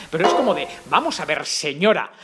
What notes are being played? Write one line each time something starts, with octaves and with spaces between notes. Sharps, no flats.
F4 B4 C5